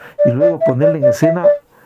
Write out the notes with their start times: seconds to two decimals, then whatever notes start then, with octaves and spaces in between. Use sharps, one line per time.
0.19 D5
0.40 D5
0.61 E5
0.82 D5
1.02 D5
1.23 E5
1.44 D5